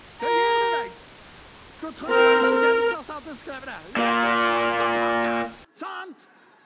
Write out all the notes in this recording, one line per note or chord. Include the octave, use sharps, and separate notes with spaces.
A#4
C4 A#4
A#4
A#2 A#3